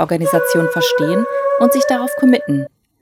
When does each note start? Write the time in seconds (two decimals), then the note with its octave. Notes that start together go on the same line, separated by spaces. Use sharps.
0.24 C#5
0.34 B4
1.02 D5
1.08 C#5
1.83 D5
1.95 C#5
2.06 D5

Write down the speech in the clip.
Organisation verstehen und sich darauf committen,